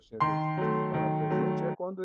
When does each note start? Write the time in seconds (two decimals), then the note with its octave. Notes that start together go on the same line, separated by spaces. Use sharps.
0.20 D#3 C6
0.57 F#3 A3
0.94 D#3
1.30 F#3 A3